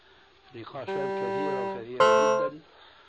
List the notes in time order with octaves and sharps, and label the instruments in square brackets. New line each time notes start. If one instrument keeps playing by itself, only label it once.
[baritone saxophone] G3
[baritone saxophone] A3 [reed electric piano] C5 C6 F6